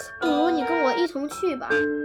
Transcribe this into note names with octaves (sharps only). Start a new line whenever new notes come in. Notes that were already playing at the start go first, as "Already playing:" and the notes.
B3 D#6
A#4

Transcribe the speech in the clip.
不如你跟我一同去吧。